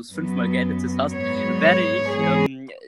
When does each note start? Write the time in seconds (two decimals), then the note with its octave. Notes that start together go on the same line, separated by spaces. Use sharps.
0.10 F#2 F#3 B3
1.11 G#2 F#3 B3 C#5
1.61 C#5
2.12 G#2 E3 G#3 B3 G#4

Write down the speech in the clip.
es fünfmal geeditet hast, werde ich ähm,